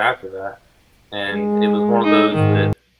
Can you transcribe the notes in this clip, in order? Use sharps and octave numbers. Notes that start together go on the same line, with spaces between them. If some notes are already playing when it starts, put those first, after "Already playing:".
G#3
D#4
G#2 D#3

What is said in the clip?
after that and it was one of those that